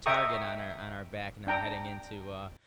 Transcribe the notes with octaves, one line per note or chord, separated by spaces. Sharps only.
D#5 E5 G5 A#5 C#6 D#6
D4 G5 A#5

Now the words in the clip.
target on our on our back now, heading into uh,